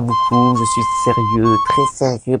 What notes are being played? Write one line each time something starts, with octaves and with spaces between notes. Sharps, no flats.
C6
C6
C#6
C6
C#6
C6